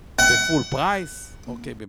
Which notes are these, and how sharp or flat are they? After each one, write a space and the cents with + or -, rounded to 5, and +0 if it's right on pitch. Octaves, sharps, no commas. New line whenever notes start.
F#5 +30